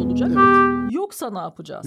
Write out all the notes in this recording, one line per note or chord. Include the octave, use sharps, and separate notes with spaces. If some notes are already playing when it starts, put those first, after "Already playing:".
Already playing: E2 B2 G#3 B3
G4